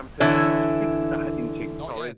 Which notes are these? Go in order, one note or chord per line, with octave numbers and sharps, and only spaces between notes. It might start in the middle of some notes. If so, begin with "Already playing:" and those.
D3 E3 E4 C#5